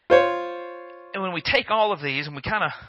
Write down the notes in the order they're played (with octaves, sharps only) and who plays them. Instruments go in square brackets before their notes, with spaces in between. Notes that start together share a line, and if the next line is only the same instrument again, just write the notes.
[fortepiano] F4 C5 C#5